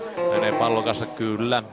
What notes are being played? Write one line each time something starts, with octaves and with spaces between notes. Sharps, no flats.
F3
E3
D#3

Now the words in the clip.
menee pallon kanssa kyllä.